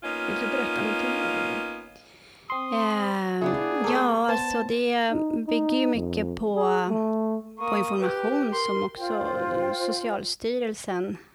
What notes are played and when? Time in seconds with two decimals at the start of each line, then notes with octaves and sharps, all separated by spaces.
0.03 A#3 B3 C#4 D#4 F4
2.50 C4 C6 D#6
3.41 C#3 B3 D4 E4 G#4
3.84 G3 A3 B3 A4 A#4
4.29 B3 C5 A5
5.11 D#4
5.47 D#4
5.95 F2
6.55 G#4
6.88 A3
7.59 A#3 C#6 D#6
8.00 G4 B4
8.53 A#4 C6
8.96 F4 C5 G5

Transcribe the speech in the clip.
Vill du berätta någonting mer om det? Eh, ja, alltså det bygger ju mycket på, på information som också Socialstyrelsen